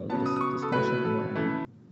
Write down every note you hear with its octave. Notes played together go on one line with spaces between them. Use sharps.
C#3 F#3 B3 A5
D#6
D#6
C#6
A4
A2 F#3 A3 B4
A4
C#3 E3 A3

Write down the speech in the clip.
Also das, das ging schon immer irgendwie.